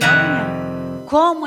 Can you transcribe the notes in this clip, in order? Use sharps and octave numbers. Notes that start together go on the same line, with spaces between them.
F2 C3 D#3 G3 E5 F#5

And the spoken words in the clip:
la uña. ¿Cómo?